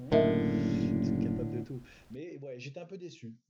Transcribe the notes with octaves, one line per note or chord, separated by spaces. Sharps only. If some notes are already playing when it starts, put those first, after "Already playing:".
F#1 A2 D3 A#4 D#5 E5